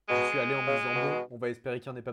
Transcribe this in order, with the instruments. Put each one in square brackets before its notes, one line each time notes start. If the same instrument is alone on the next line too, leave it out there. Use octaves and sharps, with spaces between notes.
[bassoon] B2 [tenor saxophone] G#3
[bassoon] C#3
B2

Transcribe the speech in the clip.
J'y suis allé en me disant, bon, on va espérer qu'il n'y en ait pas